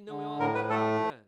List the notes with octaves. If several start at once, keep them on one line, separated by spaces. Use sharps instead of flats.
D3
A2 A#4
B4
A3 A4